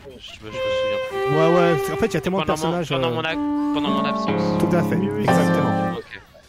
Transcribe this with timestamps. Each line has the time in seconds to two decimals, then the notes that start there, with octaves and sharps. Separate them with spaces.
0.52 C5
1.13 G4
3.28 D4
3.86 G3 A3 C#4
4.28 G#2 C#3 F3 G#4
5.28 G#2 F3 C4 A4 D5 G5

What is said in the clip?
je me, je me souviens plus. Ouais ouais, en fait il y a tellement de mon, personnages pendant, euh, mon pendant mon absence tout à fait. Oui, oui, c'est Exactement. Ok.